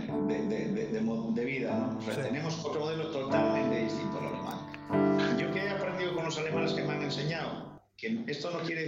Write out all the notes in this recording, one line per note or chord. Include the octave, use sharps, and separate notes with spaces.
D2 D3 A3
A2 A3 E4
G2 D3 A3 E4
G2 D3 G3 E4
G2 D3 G3 B3 E4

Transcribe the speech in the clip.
de, vida, ¿no? O sea, tenemos otro modelo totalmente distinto al alemán. Yo que he aprendido con los alemanes que me han enseñado, que esto no quiere